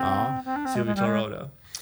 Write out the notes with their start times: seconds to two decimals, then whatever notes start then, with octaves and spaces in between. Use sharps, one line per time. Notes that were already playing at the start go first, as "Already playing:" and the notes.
Already playing: C4
0.45 C4
0.56 D4
0.65 C4
0.75 G#3
0.85 G#3
0.95 G3
1.05 G#3